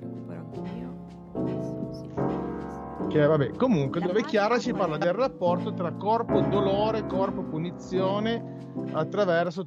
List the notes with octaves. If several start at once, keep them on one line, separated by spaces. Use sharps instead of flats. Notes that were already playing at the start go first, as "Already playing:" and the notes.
Already playing: A#2 F#3 A3 C4 F4
C#2 C#3 F3
E2 C3 D#3 F#3 A3
C#2 C#3 F#3 A#3 D#4
G2 D#3 F#3 A3
D#3 G#3 C#4
D#3 F#3 B3 D4
A#2 F3 A3 C#4
D2 C3 E3 G#3 C#4
B2 G3 C4
C3 F3 A#3 C#4 F4
C3 E3 G3 C4 E4